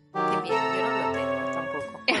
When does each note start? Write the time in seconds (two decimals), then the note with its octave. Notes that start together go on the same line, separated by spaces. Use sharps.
0.15 D#3 F#3 G4
0.49 C3 A4 A#5 E6
1.13 C#5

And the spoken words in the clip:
Qué bien, yo no lo tengo tampoco. Muy